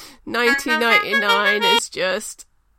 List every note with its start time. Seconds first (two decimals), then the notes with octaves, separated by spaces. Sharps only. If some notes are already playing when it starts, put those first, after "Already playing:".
0.46 C#4
0.68 D#4
0.90 G#4
1.13 C#5
1.28 A#4
1.45 C#5
1.61 A#4